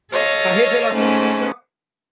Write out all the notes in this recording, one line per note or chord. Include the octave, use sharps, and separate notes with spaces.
A4 C#5 D#5 F5
G#2 A3 C#4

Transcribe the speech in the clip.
a revelação fica